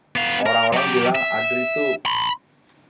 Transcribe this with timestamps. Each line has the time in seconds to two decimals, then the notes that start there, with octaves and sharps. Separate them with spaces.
0.16 B3 F5
0.46 A#4
0.73 F#3 G4
1.15 E5
2.06 B5 C6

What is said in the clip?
orang-orang bilang Adri tuh